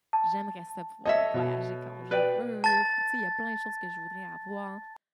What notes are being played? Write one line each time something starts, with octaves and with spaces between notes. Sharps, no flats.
A5
A4 C#5 D#5 E5
B2
B4 D5 G5
A5 A6